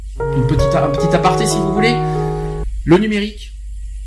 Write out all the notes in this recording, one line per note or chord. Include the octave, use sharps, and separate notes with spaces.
C#3 A#4
C#5
D#3 G#4
F#4
E4
D#3 F#4
G#4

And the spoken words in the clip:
une petite, un petit aparté, si vous voulez. Le numérique.